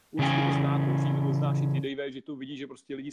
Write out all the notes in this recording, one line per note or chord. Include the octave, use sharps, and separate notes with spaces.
C#3 E3 C#4 G5 G#5